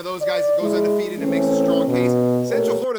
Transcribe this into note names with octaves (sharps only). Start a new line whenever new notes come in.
D5
G#3 E4
E3 A3 C4 C#4
B2
A#2 A3 G4 A#4 C#5